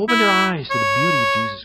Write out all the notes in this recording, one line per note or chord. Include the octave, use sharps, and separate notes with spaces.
E4
C#5